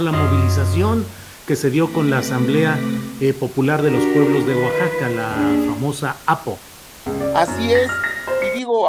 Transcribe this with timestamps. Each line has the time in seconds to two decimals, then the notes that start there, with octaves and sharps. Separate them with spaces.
0.13 F#2 F4 D#5 C6
1.79 C3 A3 B4 B5 D6 A#6
3.81 D4 F#4 G4 A#4
4.48 D#3 F4 B4
5.31 D#2 C#4 D4 G#4
7.06 C#2
7.20 D5
7.48 F#2
7.75 A#6
7.89 F6
8.04 A#6
8.27 C5
8.42 C#7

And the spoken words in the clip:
la movilización que se dio con la Asamblea eh, Popular de los Pueblos de Oaxaca, la famosa APO. Así es, y digo,